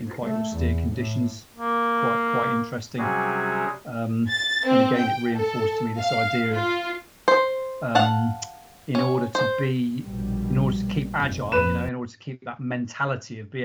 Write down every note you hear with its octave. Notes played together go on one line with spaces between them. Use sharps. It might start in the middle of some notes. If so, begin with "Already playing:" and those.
A3
E2
A2
A#3
C3 F#3 G3 C#4 F#4 G#4
A6
C4
G5
A4
F5
F4
C5
F5 F#5 A5
C#4
C5
A#1 B2 G3
F1
F2 B4 E7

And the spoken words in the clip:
in quite austere conditions, quite quite interesting. Um, and again, it reinforced to me this idea of um, in order to be in order to keep agile you know in order to keep that mentality of be